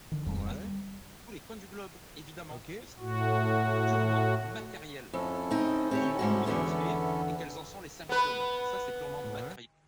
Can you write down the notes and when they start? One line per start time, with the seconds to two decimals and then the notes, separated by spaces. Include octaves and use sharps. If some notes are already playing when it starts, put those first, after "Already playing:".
0.12 D3 D#3
0.25 D#1 F2 G3
0.51 G3
3.00 A2 F#4
5.14 F2 C#4 E4 A4
5.51 C4 D#4
5.91 C4 G4 C#5
6.19 G#2 G3 F#4
6.46 E2 D3 B3
8.09 B3 B4